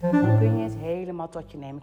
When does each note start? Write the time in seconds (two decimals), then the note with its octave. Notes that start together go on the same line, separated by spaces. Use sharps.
0.03 F3
0.13 D4
0.23 A2